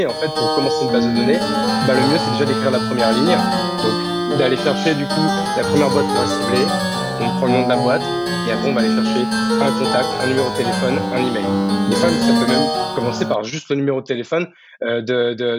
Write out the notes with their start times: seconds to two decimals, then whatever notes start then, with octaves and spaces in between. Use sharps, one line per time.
0.09 D#3
0.35 D#3 D#4
0.62 D#3
0.88 D#2
1.15 G#3
1.33 C#4
1.41 A3 D4
1.54 C#4
1.63 B3
1.68 A3 C4
1.81 C4
1.93 A2 C#4
2.02 D4
2.10 C#4
2.20 A2
2.47 A3
2.72 A3
2.99 A3 C#4
3.12 D4
3.26 F#3 B3
3.39 C4
3.51 F3 C#4
3.78 F3 D4
4.05 F3
4.31 D3
4.58 G3
4.84 G3
5.10 G3 D#4
5.28 G4
5.37 E3
5.46 G#4
5.63 G2 A#4
5.76 B4
5.89 G2 A#4
6.09 G#4
6.15 G2 A4
6.29 D5
6.42 G2 D5
6.56 D#5
6.68 F#3 D5
6.80 C#5
6.92 C2 D5
7.21 F#3
7.47 B2
7.73 C#3
8.00 F3
8.26 F3 C#5
8.53 D2
8.79 A3
9.05 C#3
9.31 A3 C5
9.50 A#4
9.59 E3
9.67 B4
9.84 D#3 A4
10.02 B4
10.11 G#2
10.20 C5
10.37 G#2 B4
10.55 B4
10.64 F#3
10.72 C5
10.90 G2
11.17 E3
11.43 G2
11.69 G#3
11.92 B4
11.95 D#2 C5
12.08 C5
12.22 A#3 C#5
12.35 D5
12.48 D#3 D#5
12.75 F#3
13.01 A1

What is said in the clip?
Et en fait, pour commencer une base de données, bah, le mieux c'est déjà d'écrire la première ligne. Donc d'aller chercher du coup la première boîte qu'on va cibler. On prend le nom de la boîte et après on va aller chercher un contact, un numéro de téléphone, un email. Des fois, ça peut même commencer par juste le numéro de téléphone euh, de, de,